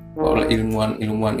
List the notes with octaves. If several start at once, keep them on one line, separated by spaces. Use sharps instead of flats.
D#3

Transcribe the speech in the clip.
Oleh ilmuwan-ilmuwan